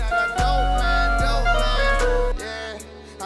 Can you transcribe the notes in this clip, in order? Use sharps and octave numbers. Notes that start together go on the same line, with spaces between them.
A#3 F5
C#4 F#5
F#3 F#5
D#5
C#4 F5
A#3
A#3
F5
A#3 D#5
A#3 C#5
D#3 B4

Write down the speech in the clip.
I got dope, man, dope, man. Yeah.